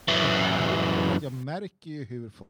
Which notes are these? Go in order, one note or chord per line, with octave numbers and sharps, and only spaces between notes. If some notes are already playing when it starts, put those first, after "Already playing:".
F#2 E3